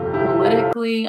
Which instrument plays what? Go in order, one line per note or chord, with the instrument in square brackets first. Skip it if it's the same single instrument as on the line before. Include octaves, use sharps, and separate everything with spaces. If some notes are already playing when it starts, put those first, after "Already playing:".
Already playing: [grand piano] G1 F2 C3 F4 G4 A4
E4 G4
F4 A4